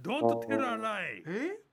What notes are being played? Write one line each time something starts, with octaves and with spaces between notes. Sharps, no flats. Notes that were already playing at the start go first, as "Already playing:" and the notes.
A#2
A2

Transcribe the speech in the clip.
Don't tell a lie え？